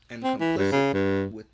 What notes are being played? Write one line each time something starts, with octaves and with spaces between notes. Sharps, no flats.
C4
E3
G2
C#3
G2